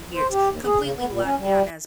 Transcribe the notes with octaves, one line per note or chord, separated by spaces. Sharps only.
C5
G4
D#2
G#4
C#3
B3
A#2
C#4
G3